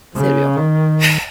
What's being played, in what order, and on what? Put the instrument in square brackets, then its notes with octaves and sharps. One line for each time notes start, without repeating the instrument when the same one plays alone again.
[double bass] C#3
D#3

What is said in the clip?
Vad säger du Jakob?